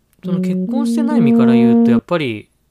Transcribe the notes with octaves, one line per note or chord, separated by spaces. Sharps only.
F#3
A#3
A#3